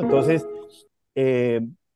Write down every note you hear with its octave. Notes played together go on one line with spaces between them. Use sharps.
A#3
G#4
E4
G#4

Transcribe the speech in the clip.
Entonces, eh,